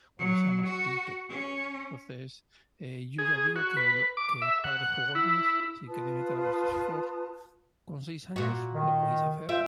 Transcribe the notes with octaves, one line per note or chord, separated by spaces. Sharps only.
F#3
F#4
C#4
G#4
F#4
B4
D6
E5
F#5
E4
F4 B4 A5 D#6
A#2 F#4
D#3
F4 E5 G5